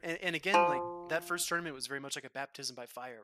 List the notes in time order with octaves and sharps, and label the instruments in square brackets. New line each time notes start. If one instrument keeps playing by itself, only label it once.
[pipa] F3